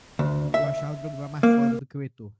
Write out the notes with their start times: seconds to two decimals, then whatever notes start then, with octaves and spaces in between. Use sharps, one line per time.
0.19 D2
0.54 E5
1.43 A#3